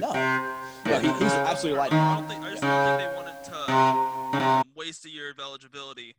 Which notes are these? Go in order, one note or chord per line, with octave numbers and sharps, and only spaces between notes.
C3
A2
C3
C#3
D#3
C#3
C3
C#3
C3